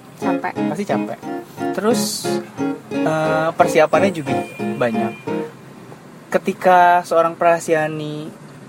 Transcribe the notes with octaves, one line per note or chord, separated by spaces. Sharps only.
F3 C#4 F4 G#4
C#3 G#3 D#4 G#4
C#3 G#3 D#4 G#4
D#3 C#4 F4
D#3 C#4 F4
C#3 F3 G#3 F4 G#4
C#3 F3 G#3 F4 G#4
D#3 C#4 G#4
D#3 C#4 G#4
F2 D#3 C#4 G#4
F2 D#3 C#4 G#4
G#2 D#3 C#4 F4 G#4
G#2 D#3 C#4 F4 G#4
A#2 G#3 F4 G#4
A#2 G#3 F4 G#4
F3 G#3 D#4 A#4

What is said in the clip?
capek pasti capek terus eh, persiapannya juga banyak ketika seorang prahasiani